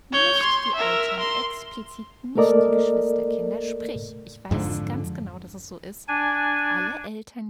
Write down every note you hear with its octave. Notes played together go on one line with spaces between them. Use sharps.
C#5 G6
C6
A#4 E5
C6
A3 A#3 A4 A#4 D5 D#5
F2 G#2 D3 F3
D4 G#5